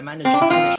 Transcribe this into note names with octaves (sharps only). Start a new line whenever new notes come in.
C4
D4
E4
A#2 F3 C4 F4